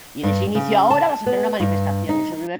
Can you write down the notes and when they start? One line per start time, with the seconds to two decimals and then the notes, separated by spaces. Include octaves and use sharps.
0.23 G2
0.55 C#3
0.90 A5
1.26 B3
1.60 G2
2.09 D#4